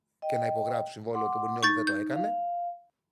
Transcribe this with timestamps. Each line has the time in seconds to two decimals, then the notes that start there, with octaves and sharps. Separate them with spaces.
0.22 D#5 G5
1.14 F#5 C6 D6
1.63 D#4 C#6 G6 A6
1.87 G6
2.15 F5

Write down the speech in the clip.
και να υπογράψει συμβόλαιο και ο Μπρινιόλη δεν το έκανε.